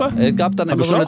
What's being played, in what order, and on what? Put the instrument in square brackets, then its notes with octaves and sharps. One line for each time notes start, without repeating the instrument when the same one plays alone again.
[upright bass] A2
A#3
B2
G3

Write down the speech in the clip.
war? Es gab dann Hab immer so eine.